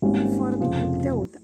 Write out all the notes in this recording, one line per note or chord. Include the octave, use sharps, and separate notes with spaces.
G#1 G#2 G3 A#3 C#4
F1 F2 C#3 F3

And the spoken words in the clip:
e fora do púlpito é outra.